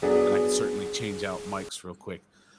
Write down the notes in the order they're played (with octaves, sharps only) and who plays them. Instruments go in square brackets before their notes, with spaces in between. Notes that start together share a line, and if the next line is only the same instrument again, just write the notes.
[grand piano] F#3 B3 D4 [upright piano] G#4